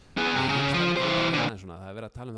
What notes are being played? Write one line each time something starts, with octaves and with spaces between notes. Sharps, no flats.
B3 G#4
C3
C#3
F3
E3 C5
A#2 D3